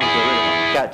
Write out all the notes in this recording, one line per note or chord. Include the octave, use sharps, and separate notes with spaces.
E4 G#4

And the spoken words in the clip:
him, get rid of him. It got